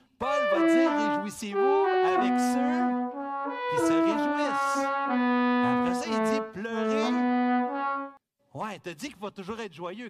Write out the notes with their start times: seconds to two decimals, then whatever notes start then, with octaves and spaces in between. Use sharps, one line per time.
0.22 D5
0.54 E4
0.87 D4
1.52 G4
1.84 F#4
2.17 B3
3.14 C#4
3.47 B4
3.79 E4
4.11 D4
4.44 C#4
4.77 C#4
5.08 B3
6.06 A3
6.71 A3
7.03 B3
7.68 C#4